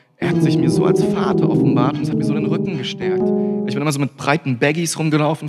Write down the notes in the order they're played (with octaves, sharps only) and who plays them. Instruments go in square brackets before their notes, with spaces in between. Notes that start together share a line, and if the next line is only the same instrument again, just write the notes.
[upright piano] F3
E3
D#3
F3
E3
G3
F#3
G3
G#3
G3
F#3
E3
D#3
C3
C#3
D3
D3
D#3
A3
G#3
G3
F#3
G#3